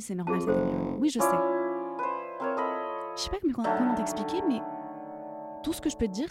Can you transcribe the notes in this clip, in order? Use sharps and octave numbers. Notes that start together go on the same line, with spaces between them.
F2 G#4 A5
F#1 A4 C5
F3 C#4 E4 D5
B4 C5
C4 A#4 C#5
A4 D#5 B5
D3 D#3 F#3 A3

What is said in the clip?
c'est normal, ça ta meilleure amie. Oui, je sais. Je sais pas comment- t'expliquer, mais tout ce que je peux te dire,